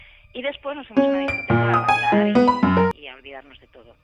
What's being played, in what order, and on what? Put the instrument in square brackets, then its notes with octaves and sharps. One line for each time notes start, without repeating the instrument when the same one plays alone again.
[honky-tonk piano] C#4
D7
A#2
D#6
G#5
G#3
B3
B5
F#2
A#4